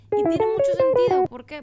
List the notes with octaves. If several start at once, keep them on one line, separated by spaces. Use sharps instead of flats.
G#4
E4
A4
C#5
C5
B4
F#4